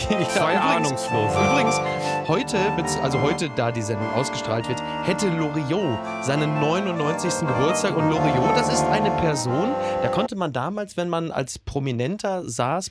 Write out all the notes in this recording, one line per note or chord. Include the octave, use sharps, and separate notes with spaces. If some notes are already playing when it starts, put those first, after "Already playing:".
Already playing: A2 F3 C4
D#5
G5
A5
G2 D3 F3 A5
D6
D6
C6
A5
D#2 D3 G3 A5
A5
A#5
C6
A2 G3 A#3 D4
C6
D#2 D#3 A#3 D4 A#5
C6
C6
A2 F3 A3 C4 A#5
D6
C6
A5
G5
G2 D#3 A#3 D5
C5
C5
D5
D#5
D#4
D#2 D3 F3 A3 F4
A4
F4
F4
G2 F3 C4 D#4
F4